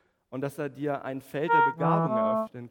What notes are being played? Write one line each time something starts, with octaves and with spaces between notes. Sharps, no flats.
A#4
E3
A3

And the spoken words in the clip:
und dass er dir ein Feld der Begabung eröffnen